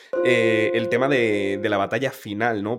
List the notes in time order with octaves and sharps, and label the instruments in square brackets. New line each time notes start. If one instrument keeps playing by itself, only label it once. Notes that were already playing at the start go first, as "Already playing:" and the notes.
[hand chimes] F4 C5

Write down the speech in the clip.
eh, el tema de, la batalla final, ¿no?